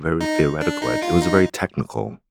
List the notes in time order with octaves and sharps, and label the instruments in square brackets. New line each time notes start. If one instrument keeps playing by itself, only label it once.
[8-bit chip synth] D#4
D4
D#4
F4
D#4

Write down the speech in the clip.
very theoretical ed- it was very technical,